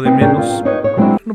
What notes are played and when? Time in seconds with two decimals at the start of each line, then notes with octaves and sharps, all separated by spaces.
0.05 B3 C4 D#4 B4
0.21 C#4 D4 G#4 A#4 D5 G5
0.38 F4
0.65 D#4 B4 C#5 D#5
0.84 C#5
0.97 F#3 G#3 C4 D4 E4